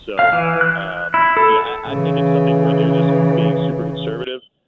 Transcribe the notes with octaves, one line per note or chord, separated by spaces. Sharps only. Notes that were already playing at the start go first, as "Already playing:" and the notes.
F5
E3
F#6
E4
A4
C#3 E3